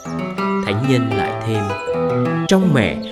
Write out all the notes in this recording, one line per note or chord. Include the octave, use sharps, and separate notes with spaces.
E2
F#3
G3
A2
C4
G4
A2
G#4
B4
E2
B2
E3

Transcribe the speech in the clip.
Thánh nhân lại thêm, trong mẹ